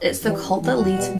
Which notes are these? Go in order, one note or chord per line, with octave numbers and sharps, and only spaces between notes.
F#2
E3 G3
F#2
E3 G3
E2 F#4
B2 G3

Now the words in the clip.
It's the cult that leads him